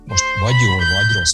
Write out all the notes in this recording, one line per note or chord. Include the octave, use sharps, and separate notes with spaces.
C5
B5
G6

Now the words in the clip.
most vagy jó, vagy rossz